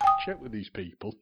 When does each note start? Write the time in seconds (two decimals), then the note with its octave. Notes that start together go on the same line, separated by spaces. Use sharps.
0.01 G#5
0.04 G5
0.07 D#6